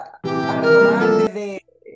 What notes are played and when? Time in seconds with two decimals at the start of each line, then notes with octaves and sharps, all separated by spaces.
0.24 C3 E3 G4
0.43 C3 E3
0.63 A#4
0.81 G3 A#3
0.99 F3 A3 A4